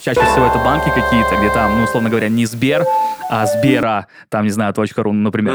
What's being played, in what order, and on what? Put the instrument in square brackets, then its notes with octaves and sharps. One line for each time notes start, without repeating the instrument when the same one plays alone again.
[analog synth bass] C#2 [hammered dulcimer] G3 A3 C#4 [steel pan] B4 A5 [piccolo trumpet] C5
[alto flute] C5
A5
F#5
D5
D4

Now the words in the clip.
Чаще всего это банки какие-то, где там, ну, условно говоря, не Сбер, а Сбера, там, не знаю, .ру, например.